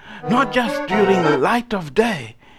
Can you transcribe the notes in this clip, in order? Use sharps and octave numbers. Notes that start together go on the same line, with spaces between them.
D#3 B3
D4 C#5
B2 F3 A3 C4 F#5 A#5
C#4 E4 A4 A#4 G6